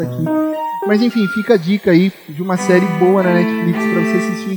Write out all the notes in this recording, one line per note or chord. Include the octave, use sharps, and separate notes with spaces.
B2
D#4
A#5
G4
F6
G3 B3
A3 E4
A3 G4